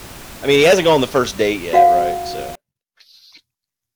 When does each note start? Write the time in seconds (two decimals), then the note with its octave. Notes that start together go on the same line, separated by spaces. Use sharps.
1.73 F#4 F5 F#5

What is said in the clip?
I mean, he hasn't gone on the first date yet, right? So